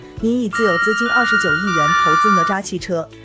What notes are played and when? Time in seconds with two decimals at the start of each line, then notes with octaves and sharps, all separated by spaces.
0.53 D6 E6 F6 A#6
1.06 F#6
1.67 D6
1.88 A6